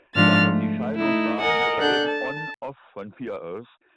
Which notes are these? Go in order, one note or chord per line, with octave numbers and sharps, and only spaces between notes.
G#2 F3 D4 F6 A6
A3
A3 D#4 E4
A#4 D#5 F#5 G#5
D4 A4 F#5 F#6 G6
A5